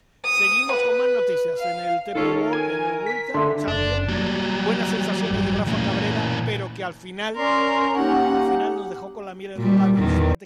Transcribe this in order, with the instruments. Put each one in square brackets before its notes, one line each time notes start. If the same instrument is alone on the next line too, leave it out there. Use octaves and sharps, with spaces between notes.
[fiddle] D#6
B4
F5
[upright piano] D#3 [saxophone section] C#4 F4 A4
[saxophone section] A#4
[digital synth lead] G#5
B6
[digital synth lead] D3 [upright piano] A4 E5 C6
[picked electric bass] F#1 [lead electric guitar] D4
[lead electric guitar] F#3 G3 [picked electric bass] A#3
[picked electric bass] A1 G2
[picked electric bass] A#2 A3 C#4 [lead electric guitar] E3 A#3
[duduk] C#4 [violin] A#4 [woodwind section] C#5 D5 C6
[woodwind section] A#3 D#4 G4 [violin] F#5
[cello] A#2 G3
E2 D#3